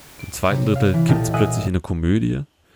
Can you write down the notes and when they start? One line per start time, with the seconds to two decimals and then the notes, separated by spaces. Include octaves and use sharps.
0.19 D7
0.50 C3 C#5 B5
0.76 F5
0.94 E3
1.08 B1 A#2 E4 G4 A4 D#5
1.34 D#5 E5 F#5 G#5 D#6 F#6